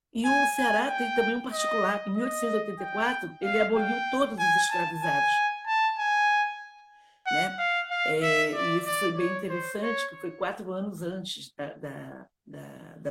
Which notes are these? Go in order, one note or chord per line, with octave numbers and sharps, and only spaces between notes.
G#5
G#5
G5
D#5
D#5
G5
F5
G5
G#5
A5
G#5
A5
G#5
F#5
F5
F5
E5
D5
D5
C#5
C5
C#5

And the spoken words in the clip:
E o Ceará tem também um particular. Em 1884, ele aboliu todos os escravizados. Né? É, e isso foi bem interessante, que foi quatro anos antes da, da, da, da